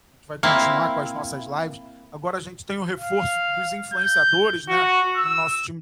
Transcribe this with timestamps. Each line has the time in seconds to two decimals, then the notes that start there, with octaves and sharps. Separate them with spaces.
0.43 A#3 C4 E4
3.00 F5
3.93 G6
4.69 F#4
5.17 E6